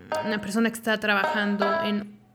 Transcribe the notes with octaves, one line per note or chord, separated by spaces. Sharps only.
D#4
D#4
E4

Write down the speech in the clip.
una persona que está trabajando en